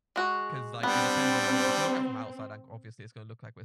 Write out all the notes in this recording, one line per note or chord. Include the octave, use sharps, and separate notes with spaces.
G#3 F#4
G3 B3 C4 D4